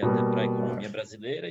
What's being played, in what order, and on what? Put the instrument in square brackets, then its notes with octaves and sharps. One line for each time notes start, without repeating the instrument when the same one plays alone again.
[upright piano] B2 G3 A#3